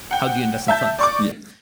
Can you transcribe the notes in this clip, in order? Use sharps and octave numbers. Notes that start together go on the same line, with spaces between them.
F#5 G5
E5 A5 G6
D5 C#6 D6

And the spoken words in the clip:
how do you invest in funds? Yeah.